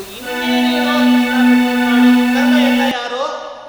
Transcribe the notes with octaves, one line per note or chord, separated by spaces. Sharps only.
B3 F#5 A5